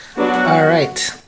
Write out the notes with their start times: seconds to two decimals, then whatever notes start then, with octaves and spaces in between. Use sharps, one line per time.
0.17 F#3 B3 D4 F#4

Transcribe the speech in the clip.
All right.